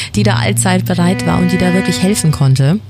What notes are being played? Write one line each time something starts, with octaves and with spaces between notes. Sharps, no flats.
A#2 F#3
B3